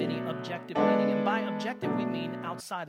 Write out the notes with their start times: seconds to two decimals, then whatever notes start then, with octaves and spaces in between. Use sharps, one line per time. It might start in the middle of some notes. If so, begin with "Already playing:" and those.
Already playing: B2 F#3 A3 D4
0.75 G#3 B3 D4 A4
1.82 B2 F#3 A3 D4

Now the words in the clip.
any objective meaning. And by objective, we mean outside